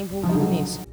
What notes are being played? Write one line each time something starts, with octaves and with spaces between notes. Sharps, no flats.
F3
D#4
D3
F#3